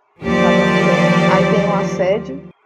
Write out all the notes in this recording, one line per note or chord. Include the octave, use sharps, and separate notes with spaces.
D#2 F3 F#3 G4 C5 D5